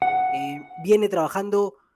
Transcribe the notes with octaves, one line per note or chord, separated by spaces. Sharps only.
F#5